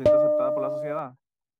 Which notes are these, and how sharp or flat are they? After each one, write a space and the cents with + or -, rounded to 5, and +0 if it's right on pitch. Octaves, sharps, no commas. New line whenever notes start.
D5 +45